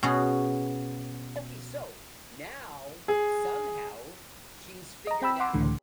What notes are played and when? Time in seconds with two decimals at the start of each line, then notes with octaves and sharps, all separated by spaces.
0.03 B2 C#4 F#4 G#4
3.08 G#4
5.07 D#5 A#5
5.22 C4 G5 B5 E6
5.40 F#5 C6 D6
5.53 C#2 A2 D3 E3